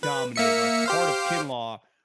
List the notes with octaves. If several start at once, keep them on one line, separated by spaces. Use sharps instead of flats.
B4
A#3 E5 C#7
G4 C5 F5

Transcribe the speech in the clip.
dominated. Like part of Kinlaw,